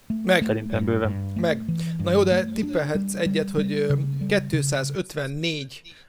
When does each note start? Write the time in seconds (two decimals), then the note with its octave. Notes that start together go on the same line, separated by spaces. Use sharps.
0.10 A3
0.42 A3
0.73 G2
1.04 G2
1.36 A3
1.68 E3
1.99 G2
2.32 A3
2.63 D4
2.95 G3
3.26 G3
3.58 G3
3.90 C#3
4.21 G3
4.53 C#3